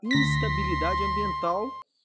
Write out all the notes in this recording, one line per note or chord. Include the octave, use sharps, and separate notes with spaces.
D2 C6 A#6 B6